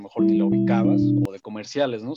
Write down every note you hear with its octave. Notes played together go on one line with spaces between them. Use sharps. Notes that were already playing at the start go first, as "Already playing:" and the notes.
G3 E4
G3
B2 E4
G3
B2 D4
B2